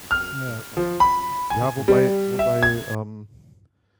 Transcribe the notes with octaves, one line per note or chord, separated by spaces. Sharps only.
F6
F3
B5
G#5
G3
E5
G#6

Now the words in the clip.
eigentlich los? Da hört man gar nichts mehr. Ja, wobei, wobei ähm,